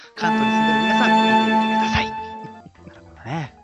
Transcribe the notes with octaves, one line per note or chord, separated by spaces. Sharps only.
A3 A5